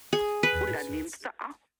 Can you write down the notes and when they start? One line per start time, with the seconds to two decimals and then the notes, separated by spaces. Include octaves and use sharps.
0.13 G#4
0.43 B4